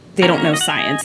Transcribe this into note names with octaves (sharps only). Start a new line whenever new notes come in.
D#3 A#3 C#4 F#4 A#4
A#4
C#5
D#5
F#5
D#5 G#5